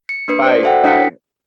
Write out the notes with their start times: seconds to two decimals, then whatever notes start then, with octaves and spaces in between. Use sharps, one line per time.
0.09 C#7
0.28 A#3 D4 B4 C#7
0.44 C5 D5
0.62 F#4 A4 C5 E5 F#5 G5
0.84 D4 E4 B6 C#7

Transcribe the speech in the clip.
päittäin